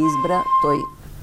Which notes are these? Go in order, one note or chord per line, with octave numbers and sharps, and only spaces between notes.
C6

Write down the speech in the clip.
избра тој